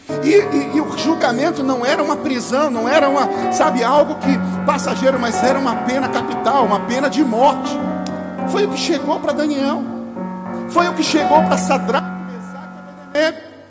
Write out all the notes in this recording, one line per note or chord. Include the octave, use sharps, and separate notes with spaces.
D3 D#4
A1
G2
A1 D#4
D3
A1
G3
A#1
A#2
A#1 D4
F#4
D#4
G3
G4
A#1
F#4
F#3
F#1
F#2
F#1
F#3
F#1
F#4
F#3 D#4
D2
C3
D2
F#3
D2
F#3
C4
F#1
D4
F#2
D#4
F#1 D#4
F#3 C4
F#1 C4
F#3 D4
A#1
A#2
A#1
F#3
A#1
F#3 D#4
F#1
F#4
F#2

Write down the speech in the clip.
E, e, e, o julgamento não era uma prisão, não era uma, sabe, algo que passageiro, mas era uma pena capital, uma pena de morte. Foi o que chegou para Daniel. Foi o que chegou para Sadraque, Mesaque e Abednego.